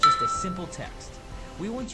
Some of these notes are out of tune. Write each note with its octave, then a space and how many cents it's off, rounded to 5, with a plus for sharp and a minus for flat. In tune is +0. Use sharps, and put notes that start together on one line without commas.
E6 +15